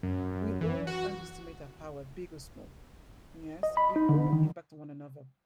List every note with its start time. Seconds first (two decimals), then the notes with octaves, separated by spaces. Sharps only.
0.03 F#2
0.61 E3
0.87 F#4
3.63 D#5
3.77 B5
3.96 D#4
4.09 D3
4.33 D#3